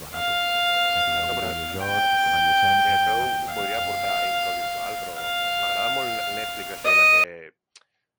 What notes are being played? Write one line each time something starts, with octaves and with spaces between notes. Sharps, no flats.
F5
G5
F5
F5
D#5